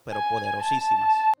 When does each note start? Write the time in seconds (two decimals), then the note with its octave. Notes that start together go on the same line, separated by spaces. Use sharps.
0.12 G#5
0.63 A5